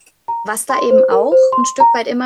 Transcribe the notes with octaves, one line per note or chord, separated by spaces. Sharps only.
A#5
C6
C5
A#4
C5
C6
A#5